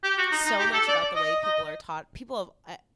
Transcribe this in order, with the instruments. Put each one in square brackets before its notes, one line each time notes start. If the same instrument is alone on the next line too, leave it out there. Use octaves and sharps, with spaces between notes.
[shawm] G4
F#4
D#4
D#4
G4
A4
D5
D#5
D#5